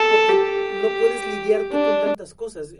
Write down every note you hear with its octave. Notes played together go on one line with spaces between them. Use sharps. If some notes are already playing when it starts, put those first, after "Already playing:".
Already playing: A4
G4
D4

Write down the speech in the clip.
Porque no puedes lidiar tú con tantas cosas.